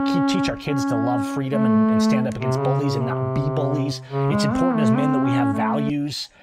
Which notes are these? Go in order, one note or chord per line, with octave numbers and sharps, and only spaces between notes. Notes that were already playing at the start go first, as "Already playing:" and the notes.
Already playing: C#4
C#4
A3
C3
C#3
C#3
C3
C#3
G#3
C4
A3
C4
C#4
A3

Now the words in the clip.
keep, teach our kids to love freedom and, and stand up against bullies and not be bullies. It's important as men that we have values.